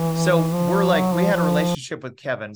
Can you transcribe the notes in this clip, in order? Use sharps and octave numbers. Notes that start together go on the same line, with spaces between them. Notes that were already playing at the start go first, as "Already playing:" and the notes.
Already playing: E3
F3
F#3
F3
F3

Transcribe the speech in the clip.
So we're like, we had a relationship with Kevin.